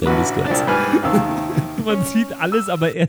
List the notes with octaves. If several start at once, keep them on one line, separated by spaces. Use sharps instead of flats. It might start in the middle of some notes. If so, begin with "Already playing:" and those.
A1 D3 F#4 B4
C2 F3 D4 D5
G#2 G3 B4 G#5 F6
D#2 C3 D#3 F5 E6
C#4
E6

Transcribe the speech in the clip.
dann das Ganze. Man sieht alles, aber er